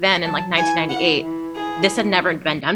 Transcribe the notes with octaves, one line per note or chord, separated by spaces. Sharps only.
F#3 A5
E3 G#5
F#5
E3
G#4
F#3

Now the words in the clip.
then in like 1998, this had never been done